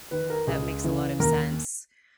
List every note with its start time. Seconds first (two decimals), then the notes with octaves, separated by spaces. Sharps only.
0.11 D#3 B4
0.30 A#4
0.47 C#2 G#4
0.84 C#3 E3
1.20 D#2 A#4